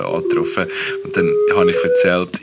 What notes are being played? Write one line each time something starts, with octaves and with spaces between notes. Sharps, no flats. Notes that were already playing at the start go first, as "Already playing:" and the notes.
G4
F4
G4
G#4
B4
B4